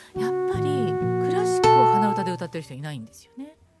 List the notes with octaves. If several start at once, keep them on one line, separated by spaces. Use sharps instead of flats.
C#3 F#4
A2 D#3 F#4
A#2 F3
B2 A4